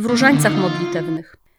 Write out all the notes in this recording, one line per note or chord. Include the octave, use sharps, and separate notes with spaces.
A#3
D#3
D3
D#4
F4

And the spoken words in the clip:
w różańcach modlitewnych.